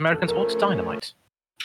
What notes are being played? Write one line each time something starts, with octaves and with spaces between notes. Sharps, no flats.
F3 A3 C#4 A4
A#4